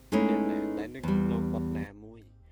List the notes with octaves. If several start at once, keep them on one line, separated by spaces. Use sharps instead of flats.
G#3 A3 B3 C#4 D#4 E4
E2 G3